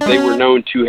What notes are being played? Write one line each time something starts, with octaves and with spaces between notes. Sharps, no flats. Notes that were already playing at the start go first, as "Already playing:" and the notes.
D4
G#3
C#4